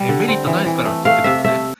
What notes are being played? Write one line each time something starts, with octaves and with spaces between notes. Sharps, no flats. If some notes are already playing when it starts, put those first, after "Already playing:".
Already playing: G3
D3
C4
E3
E3
A3
A3 F5
C3 E5
A3 E5